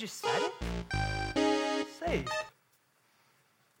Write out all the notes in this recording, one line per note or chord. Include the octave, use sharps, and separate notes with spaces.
G#4 A#4 B4
A#1
G#1 G5
C#4 D#4 G#4
A#1
D#5 A5